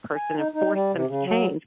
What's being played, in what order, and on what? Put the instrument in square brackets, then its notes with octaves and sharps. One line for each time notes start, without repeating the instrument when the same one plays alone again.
[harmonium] G#5
D#4
D#4
G3
C3
C#3
F#3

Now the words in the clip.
person and force them to change.